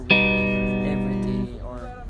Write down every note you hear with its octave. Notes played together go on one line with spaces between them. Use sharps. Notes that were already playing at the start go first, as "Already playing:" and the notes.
B2 G3 B3 D#4